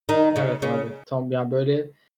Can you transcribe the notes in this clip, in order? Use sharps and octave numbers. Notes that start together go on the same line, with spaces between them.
D#3 D#4
C#3 C#4
C#3 C#4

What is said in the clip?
Evet abi. Tam yani böyle